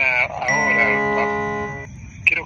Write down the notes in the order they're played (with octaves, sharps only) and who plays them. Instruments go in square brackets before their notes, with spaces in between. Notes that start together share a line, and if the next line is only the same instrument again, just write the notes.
[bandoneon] C#3 G#3 [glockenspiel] B6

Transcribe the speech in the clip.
a- ahora, creo